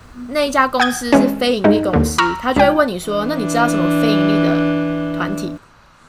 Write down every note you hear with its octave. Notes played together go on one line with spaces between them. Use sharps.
F#5 D#6 G6 G#6
E3 G#3 C#4
G2 G#3 D#4
D#2 D3
A#5 C#6 E6 F6
C#2 G5
E3 D4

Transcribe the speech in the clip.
那一家公司是非盈利公司，他就会问你说：“那你知道什么非盈利的团体？”